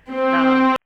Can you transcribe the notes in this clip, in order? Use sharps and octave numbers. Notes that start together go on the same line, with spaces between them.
C4